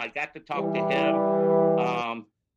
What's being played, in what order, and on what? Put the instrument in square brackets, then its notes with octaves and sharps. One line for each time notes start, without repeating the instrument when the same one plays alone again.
[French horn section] E3 G3